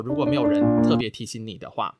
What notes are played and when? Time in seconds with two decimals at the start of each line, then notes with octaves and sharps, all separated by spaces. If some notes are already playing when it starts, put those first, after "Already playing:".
0.09 D4
0.26 D4
0.44 D4
0.61 A#2
0.78 A#3